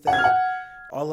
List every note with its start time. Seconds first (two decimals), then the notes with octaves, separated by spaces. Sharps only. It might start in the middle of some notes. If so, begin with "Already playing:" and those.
0.07 F#5
0.13 G#6
0.18 F6
0.24 F#5